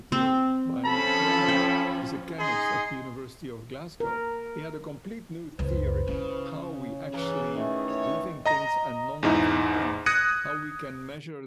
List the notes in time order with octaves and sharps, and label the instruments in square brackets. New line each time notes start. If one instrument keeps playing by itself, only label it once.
[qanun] C4
[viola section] F3 C#4 [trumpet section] A4 A5 B5
[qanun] G5
[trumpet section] D#4 G#4 C6
[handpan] A#4
[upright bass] C#2 F#2 [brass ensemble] B4 C5
[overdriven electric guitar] C#3 [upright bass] E4
[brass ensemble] C#4
[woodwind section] C#3 E3 [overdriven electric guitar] G#4 A#5
[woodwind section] D#3 E3 A3
[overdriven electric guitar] C#5
[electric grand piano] D#5 A#5 A#6
E2 G#2 D#4 E4
D#6 F#6 G#6 A#6 C#7 D#7